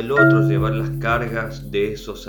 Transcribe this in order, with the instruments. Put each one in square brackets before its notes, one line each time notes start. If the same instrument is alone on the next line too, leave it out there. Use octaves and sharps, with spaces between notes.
[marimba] C#3 E4 E5 F6 A#6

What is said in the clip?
al otro llevar las cargas de esos